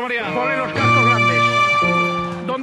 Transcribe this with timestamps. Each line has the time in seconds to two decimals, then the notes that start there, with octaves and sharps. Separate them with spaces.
0.22 D#3
0.75 A#2 D5
1.79 F3 D7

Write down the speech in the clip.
María? Ponle los cascos grandes. Don